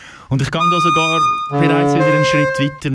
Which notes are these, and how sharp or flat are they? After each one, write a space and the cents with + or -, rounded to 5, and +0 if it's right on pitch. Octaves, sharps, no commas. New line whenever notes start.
D#6 -25
D3 -45
C5 +15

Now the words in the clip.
Und ich gehe da sogar bereits wieder einen Schritt weiter.